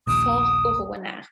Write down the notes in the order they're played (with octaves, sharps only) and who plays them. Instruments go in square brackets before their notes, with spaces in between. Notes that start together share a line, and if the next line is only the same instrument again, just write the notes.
[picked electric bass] A#1 D#2 [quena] D#6